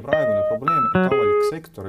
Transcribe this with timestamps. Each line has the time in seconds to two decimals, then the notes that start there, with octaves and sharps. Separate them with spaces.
0.13 D#5
0.68 E6
0.95 F#3
1.12 G#4